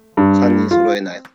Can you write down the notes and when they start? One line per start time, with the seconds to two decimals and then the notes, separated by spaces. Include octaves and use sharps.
0.17 G2
0.71 F4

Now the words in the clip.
3人揃えない。